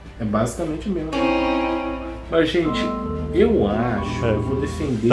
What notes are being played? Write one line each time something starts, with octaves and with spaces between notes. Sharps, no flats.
C4 C#4 D#4 E4
G3 A3 B3 D#5 C6 E6
D#2 A4
G#1 B3 F#4
E1 A#1 G4 B5 C#6